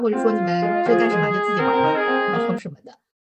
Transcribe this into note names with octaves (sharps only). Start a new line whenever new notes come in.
C4 F4
G#3
F3 G#4
G#3
C4 A#4
C4
D#4
G#4
C4
A#3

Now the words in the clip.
或者说你们这干什么？就自己玩嘛，然后什么的。